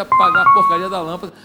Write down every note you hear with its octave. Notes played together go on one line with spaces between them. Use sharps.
C6
D#6
F6
C#6